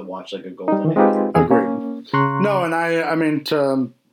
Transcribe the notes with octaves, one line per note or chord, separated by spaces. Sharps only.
G3 D#4
D#3 E3
G#3 C4 D#4 F4 G4 B4
E2 G#4
A#3 C#4
C#3 A#5 C6 C#6 F#6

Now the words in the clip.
watch like a golden egg here. agreed. No, and I, I mean, to, um,